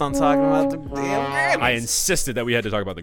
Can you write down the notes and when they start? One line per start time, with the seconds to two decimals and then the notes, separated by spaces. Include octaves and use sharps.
0.11 C#4
0.91 C#3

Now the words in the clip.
on talking about the damn grammys I insisted that we had to talk about the